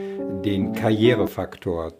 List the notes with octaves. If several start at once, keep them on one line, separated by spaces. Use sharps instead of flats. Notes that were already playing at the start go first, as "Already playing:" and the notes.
Already playing: G3
C#4
A2
E4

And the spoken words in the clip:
den Karrierefaktor.